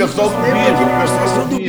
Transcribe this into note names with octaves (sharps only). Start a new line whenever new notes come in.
B2 F#3 B3 D4